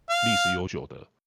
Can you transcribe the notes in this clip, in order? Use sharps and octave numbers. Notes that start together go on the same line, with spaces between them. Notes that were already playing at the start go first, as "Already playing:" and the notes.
F5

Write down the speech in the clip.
历史悠久的，